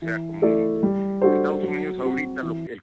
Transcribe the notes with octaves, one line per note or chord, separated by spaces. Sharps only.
E3
A3 E4 A4 D5
G3
D4 F#4 A4 C5
F#3
C4 F#4
E3